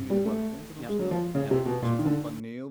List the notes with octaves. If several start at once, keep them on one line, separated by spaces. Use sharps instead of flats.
G3
A3
G#3
F#3
F3
C#3
C3
B2
A#2
D#3
D3